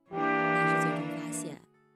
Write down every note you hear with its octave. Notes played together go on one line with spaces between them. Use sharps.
E3 A#3 D4 G4